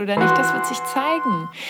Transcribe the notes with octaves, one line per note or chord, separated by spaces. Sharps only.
E3 F#4 C6